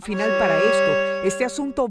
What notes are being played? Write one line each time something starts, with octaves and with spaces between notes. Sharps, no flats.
G3 C#5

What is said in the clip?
final para esto. Este asunto